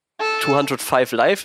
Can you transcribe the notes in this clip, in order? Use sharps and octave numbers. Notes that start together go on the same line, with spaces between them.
A4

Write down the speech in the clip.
205 Live.